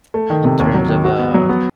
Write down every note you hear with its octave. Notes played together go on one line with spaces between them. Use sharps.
A3
D#3
C3
D#2
F#3
D#3
F#4
B3
F#3
B3